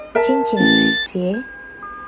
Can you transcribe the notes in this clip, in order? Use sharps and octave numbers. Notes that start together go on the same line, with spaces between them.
A#4 E5 A5
A1 A6